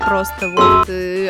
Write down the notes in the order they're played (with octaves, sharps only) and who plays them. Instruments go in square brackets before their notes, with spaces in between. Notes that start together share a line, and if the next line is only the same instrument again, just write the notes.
[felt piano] A5 F6
[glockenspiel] D#7
[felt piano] F#2 G#4 A4 [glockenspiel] C6 E6